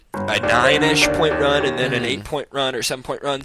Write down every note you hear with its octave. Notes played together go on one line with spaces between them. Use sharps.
G1
D#2 D5
C5
D3
A#4
D#2 D5
D#2
D#2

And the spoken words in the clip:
a nine-ish point run and then mm-hmm. an eight-point run or seven-point run.